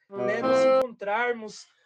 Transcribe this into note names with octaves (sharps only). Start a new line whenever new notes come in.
B2 G3
A2 F3 C4